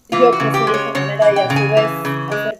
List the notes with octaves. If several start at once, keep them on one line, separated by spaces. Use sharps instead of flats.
E3 F4
F#4
C#3
G4
G#3
C#5
C#3 C#5
E3
G5
C#3
G#5
E3
C#3
G#3